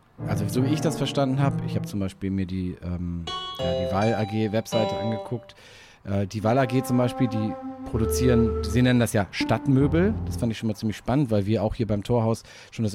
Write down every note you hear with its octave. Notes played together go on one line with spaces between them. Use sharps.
A#1 A2 D3 E3
B2 D3 D#3 A3 A#3 C#4
A#2 D#3 E3
F#4
C3
G5
G3
C4
D#2 A4
D4
G#1 F2 C3